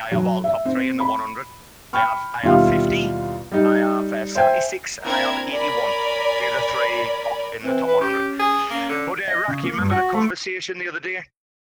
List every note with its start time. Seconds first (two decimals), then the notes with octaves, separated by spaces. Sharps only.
0.12 F#3
0.44 E5
0.65 C4
1.00 B5
1.93 G5 B5 C#6 F6
2.43 D#2 B2 G3 E4 F4 F5
3.52 G3 D#4
4.35 C5 E5 G5 G#5
5.02 A#3 C4 D4 E4 A#4 G#6
5.50 A#4 C#5 D5 G#5 B5
7.64 E3 C4
7.87 B4
8.01 C#4 G4
8.39 G#4
8.70 A#3 C#4
8.89 D3
9.28 D#5
9.48 C#3
9.64 A#3
9.78 G2
9.91 F#4
10.15 A3